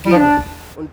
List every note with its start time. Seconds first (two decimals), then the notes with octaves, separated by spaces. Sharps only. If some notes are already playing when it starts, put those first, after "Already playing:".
0.05 G3
0.10 F3
0.15 D4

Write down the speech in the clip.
gehen. Und